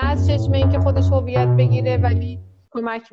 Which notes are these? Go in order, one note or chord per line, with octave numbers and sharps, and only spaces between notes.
E2
F#2
A2
F#2
F#2
F#2
F#2
B2
A2
F#2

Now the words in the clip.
از چشم اینکه خودش هویت بگیره ولی کمک